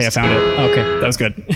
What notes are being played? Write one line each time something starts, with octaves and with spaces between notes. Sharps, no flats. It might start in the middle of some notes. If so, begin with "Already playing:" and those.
F2 E3 G#3 G#4